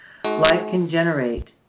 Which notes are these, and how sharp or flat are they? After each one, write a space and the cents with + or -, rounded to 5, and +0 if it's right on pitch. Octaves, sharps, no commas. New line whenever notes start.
G#3 +45 D#4 +15 F#4 +0